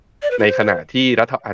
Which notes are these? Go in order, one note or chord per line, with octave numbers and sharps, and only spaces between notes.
D5
B4
E4
C5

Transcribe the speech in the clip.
ในขณะที่รัฐ